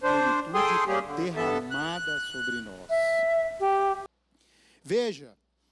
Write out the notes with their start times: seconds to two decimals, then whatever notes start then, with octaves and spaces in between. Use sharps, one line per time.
0.03 D4 C5
0.54 G#4 A4 G5 C6 D#6
0.87 G3 A#3 C#4 G4 G#4
1.05 D3
1.36 G2 B3 A4 E5 A5
1.71 F#6
2.90 E5
3.60 G4